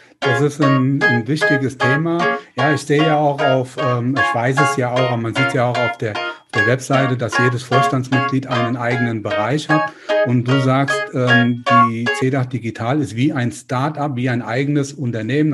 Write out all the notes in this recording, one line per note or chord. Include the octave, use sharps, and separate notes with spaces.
C#4 F4 G#4 F5
D#4 A#4 C#5
G#4 D#5 G#5
G#4 D#5 G#5
C#4 G#4 D#5 G#5
A#3 C#4 G#4
C#4 A#4 F5 G#5
C#4 A#4 F5
D#4 A#4 F5 G#5
D#4 C#5 G#5
F4 C#5 G#5
G#4 C#5 F5 G#5
F4 A#4 D#5
C#4 F4 A#4 F5
F4 A#4 F5
F4 A#4 D#5
G#4 C#5 G#5
A#3 D#4 C#5
F4 A#4 C#5 G#5
A#3 F4 G#4 C#5
C#4 G#4 C#5 F5
A#3 F4 A#4 D#5
G#4 F5 G#5
D#4 A#4 D#5
D#4 C#5 G#5
D#4 G#4 D#5 G#5
C#4 A#4 D#5
G#4 D#5 G#5
C#4 A#4 F5 G#5
C#4 F4 C#5 F5
G#4 C#5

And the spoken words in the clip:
Das ist ein, ein wichtiges Thema. Ja, ich sehe ja auch auf, ähm, ich weiß es ja auch, aber man sieht ja auch auf der, auf der Webseite, dass jedes Vorstandsmitglied einen eigenen Bereich hat. Und du sagst, ähm, die CEDAC Digital ist wie ein Start-up, wie ein eigenes Unternehmen,